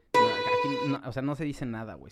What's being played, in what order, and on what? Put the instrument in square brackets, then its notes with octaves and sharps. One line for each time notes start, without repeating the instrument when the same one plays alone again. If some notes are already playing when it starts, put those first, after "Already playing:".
[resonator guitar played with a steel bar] B4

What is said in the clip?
no, aquí, no, o sea, no se dice nada, güey.